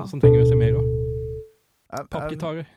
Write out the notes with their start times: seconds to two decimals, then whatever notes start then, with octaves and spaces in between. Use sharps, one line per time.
0.23 D1 B2 D4 A4